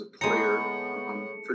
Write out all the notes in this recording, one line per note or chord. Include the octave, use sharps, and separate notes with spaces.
A2 G#3 B3 A#5 C#7